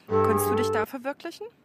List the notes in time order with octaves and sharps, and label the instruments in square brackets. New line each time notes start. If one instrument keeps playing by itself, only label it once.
[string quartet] G2 [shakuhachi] A4
[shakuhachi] G#4
A4